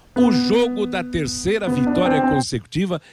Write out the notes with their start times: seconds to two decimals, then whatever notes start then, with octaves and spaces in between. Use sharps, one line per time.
0.16 B3
1.67 B3
1.87 D4
2.05 C4
2.23 C4